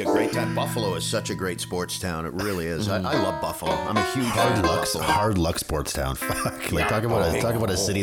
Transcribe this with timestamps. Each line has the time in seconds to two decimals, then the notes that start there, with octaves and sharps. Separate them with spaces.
0.05 D4 D#4 F4 G4 A4 B4
0.32 A#2 E3 B5 A#6
3.13 D#4 E4
3.66 F#3 D4
3.96 F4 F#4
4.38 F#3 C4 F#4 C5 F5
4.64 G#4 C5
5.07 G#4 A#4 G5
6.22 C4 E4
6.79 A3 B3 G#4 B4 E5
7.10 B1 E2 A2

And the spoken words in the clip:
a great time. Buffalo is such a great sports town. It really is. I, I love Buffalo. I'm a huge hard fan luck, of Buffalo. hard luck sports town. Fuck! Like Yeah, talk about a big talk about a city